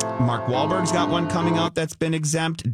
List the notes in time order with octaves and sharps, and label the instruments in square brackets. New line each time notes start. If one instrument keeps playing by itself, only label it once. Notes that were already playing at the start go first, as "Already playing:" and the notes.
Already playing: [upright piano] A2 [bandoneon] C3 F3 A3
[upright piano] G#2 [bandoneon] C3 F3 A3
[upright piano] G2
[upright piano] G#2 [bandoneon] C3 F3 A3